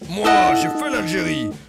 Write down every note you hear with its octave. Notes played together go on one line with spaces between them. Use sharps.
E4 A4 D#5 F#5
D#4
E4
D#4
D#4